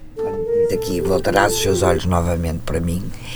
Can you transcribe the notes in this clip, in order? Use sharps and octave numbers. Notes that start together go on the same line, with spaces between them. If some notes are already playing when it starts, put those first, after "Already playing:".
A4
A#4
A4
G4
F4
A4
G4
F4
G4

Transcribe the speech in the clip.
quando diz aqui, voltarás os seus olhos novamente para mim,